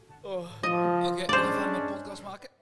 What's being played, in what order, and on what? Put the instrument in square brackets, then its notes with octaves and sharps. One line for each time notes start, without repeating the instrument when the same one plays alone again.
[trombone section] F3 [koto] D#5
[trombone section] G#3 C#4 D4 [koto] C5 D5